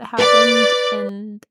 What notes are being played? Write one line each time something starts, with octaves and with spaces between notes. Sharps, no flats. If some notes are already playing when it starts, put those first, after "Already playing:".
B4 D5